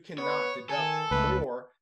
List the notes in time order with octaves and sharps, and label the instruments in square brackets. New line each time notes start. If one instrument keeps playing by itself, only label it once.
[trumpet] B3 [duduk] B4 [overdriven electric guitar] C#5
[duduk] D#3 [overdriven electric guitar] A4 [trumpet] G#5
[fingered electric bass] C#2 [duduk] A3 [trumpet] B4